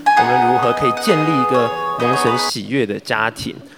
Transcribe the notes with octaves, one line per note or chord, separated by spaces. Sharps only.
G#5
B3 D#4 G#4 F#5
D#5
F#5
B3 D#4 G#4 D#5
C#5
B3 D#4 G#4 D#5
C#5
B4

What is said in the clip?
我们如何可以建立一个蒙神喜悦的家庭？